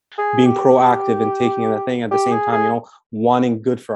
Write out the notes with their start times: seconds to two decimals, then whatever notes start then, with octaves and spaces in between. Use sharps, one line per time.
0.18 G#4
0.45 G4
2.11 G4
2.32 G#4
2.52 G#4